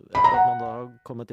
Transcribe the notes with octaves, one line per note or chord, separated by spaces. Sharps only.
B5
A#5
F#5